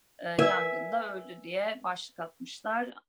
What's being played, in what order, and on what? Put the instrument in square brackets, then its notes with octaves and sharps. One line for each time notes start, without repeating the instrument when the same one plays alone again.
[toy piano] A#4 B4 D5 [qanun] E5 G#5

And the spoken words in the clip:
e, yangında öldü diye başlık atmışlar.